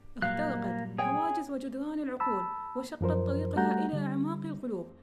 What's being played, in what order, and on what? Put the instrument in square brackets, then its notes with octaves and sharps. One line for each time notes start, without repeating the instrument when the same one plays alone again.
[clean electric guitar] A#2 F#3 G3 [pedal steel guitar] A#3 F#6 [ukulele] F5
[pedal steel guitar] G#4 [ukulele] C#5 G5
[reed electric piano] A5 B5 E6
F#2 F3 A#4 C5
G3 A3 F#4 F#5 A#5 G6
D3 G3